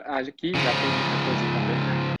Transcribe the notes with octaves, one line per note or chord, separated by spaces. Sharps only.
C#3 F3